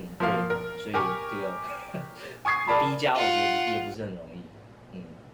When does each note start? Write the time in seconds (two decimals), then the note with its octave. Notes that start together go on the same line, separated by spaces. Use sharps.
0.20 F3 A#3 F5
0.50 A#4
0.94 G4 A#4 G#5 C#6
2.45 G#5 C#6 D#6 G#6 C7
2.67 G#4 A#4 D5 A5 B5
3.15 F4 F#5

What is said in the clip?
嗯，对。所以这个 B 加我觉得不也不是很容易。